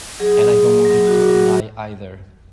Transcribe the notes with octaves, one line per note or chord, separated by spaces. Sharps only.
F#3 G#4
F#3
A#3
F#3
F#4
F#3